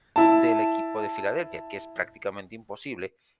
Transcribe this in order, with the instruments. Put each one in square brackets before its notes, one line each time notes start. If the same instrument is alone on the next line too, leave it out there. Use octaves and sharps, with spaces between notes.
[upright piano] E4 A5